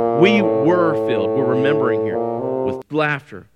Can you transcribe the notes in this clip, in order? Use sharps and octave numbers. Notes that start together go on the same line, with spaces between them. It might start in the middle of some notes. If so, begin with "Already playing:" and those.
Already playing: A#2
A2
A2
A#2
C3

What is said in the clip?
We were filled, we're remembering here, with laughter.